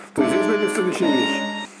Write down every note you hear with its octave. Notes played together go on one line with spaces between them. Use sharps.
G#3 D#4 A4 D5 E5
G#3 C#4 D4 A#5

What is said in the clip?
То есть здесь написано следующая вещь.